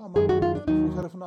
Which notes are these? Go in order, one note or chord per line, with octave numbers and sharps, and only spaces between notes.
F#2 D#3 G#3 G#4
F#4
F4
D4
D#2 D#3 F#3 D#4